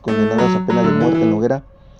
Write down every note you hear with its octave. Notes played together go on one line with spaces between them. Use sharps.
A3
F#3
F#3
D3
E3
E3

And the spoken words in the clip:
condenadas a pena de muerte en la hoguera,